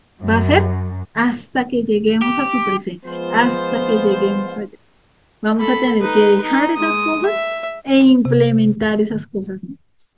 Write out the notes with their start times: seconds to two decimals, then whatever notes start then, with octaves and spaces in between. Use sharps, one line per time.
0.20 F#2
2.22 G4
3.06 F3 G#3 B3 F4 C5
5.59 A4 B5
6.00 D#4 B4
6.42 D#4
6.76 G#3 D#6
7.26 E5
8.25 C3